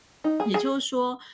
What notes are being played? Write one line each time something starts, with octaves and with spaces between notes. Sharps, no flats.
D#4
G#4
G#4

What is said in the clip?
也就是说，